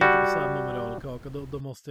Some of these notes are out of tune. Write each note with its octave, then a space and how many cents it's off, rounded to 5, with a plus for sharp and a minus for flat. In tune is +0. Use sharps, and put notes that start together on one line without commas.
G3 +0 F#4 +0